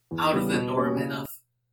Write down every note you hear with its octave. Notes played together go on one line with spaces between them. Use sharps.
E2
C#3 G3 B3
B2
A#3 C#4 G4
C#3